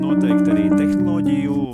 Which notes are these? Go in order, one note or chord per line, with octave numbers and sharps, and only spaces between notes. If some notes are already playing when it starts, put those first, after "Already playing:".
Already playing: F#3 D#4
D4
F#3
D4
E2
D#4
G3 D4
B2
C#4